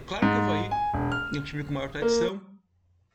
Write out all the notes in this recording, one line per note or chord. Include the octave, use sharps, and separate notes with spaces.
G#2
G#5
E1
F6
A#3